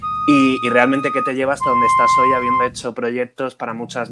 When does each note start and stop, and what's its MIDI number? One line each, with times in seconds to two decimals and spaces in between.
0.03 1.27 87
1.61 2.64 84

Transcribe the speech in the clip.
Y, y, realmente qué te lleva hasta donde estás hoy, habiendo hecho proyectos para muchas